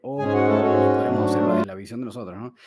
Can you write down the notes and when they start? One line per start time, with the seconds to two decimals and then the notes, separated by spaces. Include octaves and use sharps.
0.18 G#2 G#3 C#4 G#4 G#5
0.28 G#5
0.33 F#4 F#5
0.48 A3 A4
0.61 G#2 G#3 C#4 F#4
1.04 G#2 F#3 A3 D4
1.46 F#3 A3 F4